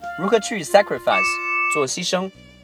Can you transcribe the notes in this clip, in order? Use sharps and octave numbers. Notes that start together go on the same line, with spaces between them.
F5
F4
D6 C#7 E7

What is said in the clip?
如何去 sacrifice 做牺牲，